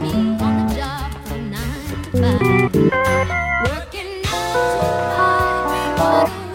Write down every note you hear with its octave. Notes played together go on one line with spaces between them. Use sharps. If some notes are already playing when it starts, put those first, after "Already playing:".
D#3
A3
A2
F#2 B3
B2 F#4 G4 B5 D6
D3 E3 G3 A3
C5 G5 C6
F5 B5 C6
F3
B4
D#5
F#4
D4
D4
E3
D#3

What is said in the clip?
me on the job from nine to five. Working nine to five. What a